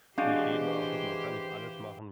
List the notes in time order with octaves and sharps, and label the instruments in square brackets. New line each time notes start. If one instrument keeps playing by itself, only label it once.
[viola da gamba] E3 G4 C5 [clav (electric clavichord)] G#3 F#4 G5 [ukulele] D4 [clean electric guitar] F5